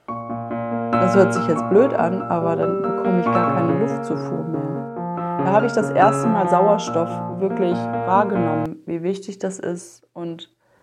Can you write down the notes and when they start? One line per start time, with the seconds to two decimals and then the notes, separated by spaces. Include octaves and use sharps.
0.08 A#2 C#6
0.29 A#2
0.51 A#2
0.71 A#3
0.92 A#2 E6
1.14 A#3 F6
1.35 A#2 E6
1.56 A#2 C#6
1.78 A#3 C#6
1.98 A#2
2.20 A#2 E6
2.41 G3
2.63 G3 E6
2.84 A#3 E6
3.04 A#3
3.26 A#2 C#6
3.35 E6
3.44 C#3 C#6
3.69 C#3
3.90 A#3
4.11 C#3
4.32 A#3
4.54 C#3
4.75 A#3
4.96 F3
5.17 F3 E6
5.39 C#3
5.60 A#3 F6
5.81 C#3
6.02 C#3 E6
6.23 F3
6.45 F3
6.66 A#3
6.87 A#2 E6
7.09 F3
7.29 F3
7.50 A#3
7.71 A#2
7.93 A#3
8.15 A#3
8.35 A#2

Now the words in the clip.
das hört sich jetzt blöd an, aber dann bekomme ich gar keine Luftzufuhr mehr. Da habe ich das erste Mal Sauerstoff wirklich wahrgenommen, wie wichtig das ist und